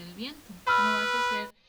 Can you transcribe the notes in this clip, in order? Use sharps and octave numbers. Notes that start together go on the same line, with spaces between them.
B4 B5 E6 F6